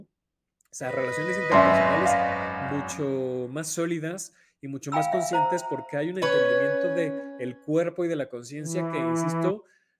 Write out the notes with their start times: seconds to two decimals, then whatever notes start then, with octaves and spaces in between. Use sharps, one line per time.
0.84 B4 D#5
1.52 G#1 F#2 E5 C6
2.05 F5
4.92 F5 G5 G#5 B5 E6
5.13 E5
5.33 C5 A#5
6.22 C#4 B4 C#5
8.60 E3